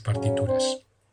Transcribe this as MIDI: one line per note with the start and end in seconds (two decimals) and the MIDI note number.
0.12 0.42 49
0.12 0.42 54
0.12 0.42 61
0.47 0.71 60
0.47 0.71 62
0.47 0.71 72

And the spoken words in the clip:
partituras.